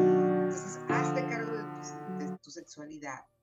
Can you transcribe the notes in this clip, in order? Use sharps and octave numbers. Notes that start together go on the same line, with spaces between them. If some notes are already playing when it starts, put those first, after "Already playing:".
Already playing: B2 D#3 F#3 D4 F#4
D3 F3
F#3